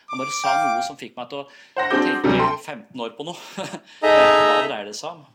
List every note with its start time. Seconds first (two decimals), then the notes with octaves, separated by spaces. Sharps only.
0.11 D6
0.44 F5 G5
1.76 C5 F#5 A#6
1.90 C4 D4 F#4 G#4 D6 G6
2.24 D2 C3 F#3 G3
2.38 A4 G5 C6
4.03 D#4 G#4 A4 D#5 E5 A#5